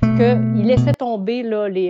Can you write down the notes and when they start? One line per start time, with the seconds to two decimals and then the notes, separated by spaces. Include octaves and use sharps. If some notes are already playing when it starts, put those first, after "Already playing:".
0.02 B2 A3
0.76 B2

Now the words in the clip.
qu'il laissait tomber